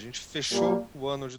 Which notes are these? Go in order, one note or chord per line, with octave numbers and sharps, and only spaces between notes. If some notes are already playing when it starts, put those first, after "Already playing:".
A#2 G3 A#3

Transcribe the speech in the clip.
gente fechou o ano de